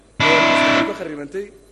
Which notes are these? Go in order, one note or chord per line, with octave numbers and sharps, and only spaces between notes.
D4 E4